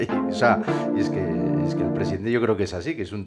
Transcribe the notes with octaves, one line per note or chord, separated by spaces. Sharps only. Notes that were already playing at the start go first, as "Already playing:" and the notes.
G#3 A3 C4 F4
D3 F3 A#3 D4 E4